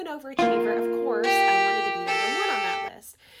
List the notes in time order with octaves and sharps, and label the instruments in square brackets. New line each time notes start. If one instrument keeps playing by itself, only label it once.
[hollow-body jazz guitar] A#3 F4
[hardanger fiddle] G4
G4 A4